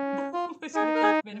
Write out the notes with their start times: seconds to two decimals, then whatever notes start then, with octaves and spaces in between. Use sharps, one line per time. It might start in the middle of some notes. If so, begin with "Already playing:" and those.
Already playing: C#4
0.33 F4
0.75 D#4 G#4
0.95 A#4
1.02 G#4